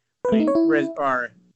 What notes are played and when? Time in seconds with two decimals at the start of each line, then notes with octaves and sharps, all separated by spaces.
0.25 B4
0.32 A3
0.40 D#4
0.48 C#5
0.55 E4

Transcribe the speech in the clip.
I mean, Riz or